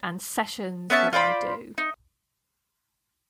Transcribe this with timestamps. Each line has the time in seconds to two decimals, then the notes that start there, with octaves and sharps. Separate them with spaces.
0.90 B3 C#4 E5 A5
1.13 F4 C5 D5 B5
1.78 D#4